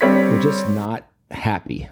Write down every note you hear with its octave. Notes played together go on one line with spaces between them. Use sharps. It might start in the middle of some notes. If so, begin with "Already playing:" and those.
G3 C4 D4 C#5 B6